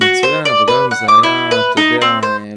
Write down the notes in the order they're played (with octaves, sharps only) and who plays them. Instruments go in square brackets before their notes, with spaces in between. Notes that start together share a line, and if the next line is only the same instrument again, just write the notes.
[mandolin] F#4
C5
D5
B4
F#5
D6
E4
B4
D#4
C4
C5